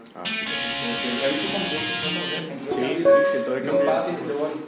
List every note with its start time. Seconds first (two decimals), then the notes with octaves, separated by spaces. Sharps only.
0.26 A3
0.47 C#4 F4
1.78 A#3 F4
2.04 F3
2.71 F#4
3.05 C#5
3.73 C#5